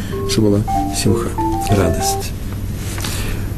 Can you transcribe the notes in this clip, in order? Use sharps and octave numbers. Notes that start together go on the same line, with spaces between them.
G4
C5
G5
D4 F5
F4 A#4
E4 A5
G5
G4 C5 F5
E5
G4 G5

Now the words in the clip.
чтобы была симха, радость.